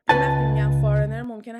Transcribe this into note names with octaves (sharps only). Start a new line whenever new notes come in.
C#2 B4 G#5 A5